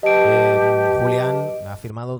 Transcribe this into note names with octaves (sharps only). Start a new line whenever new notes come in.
F#3 G4 B4 D#5 A5 D7